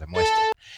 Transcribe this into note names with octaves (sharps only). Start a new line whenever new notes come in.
A4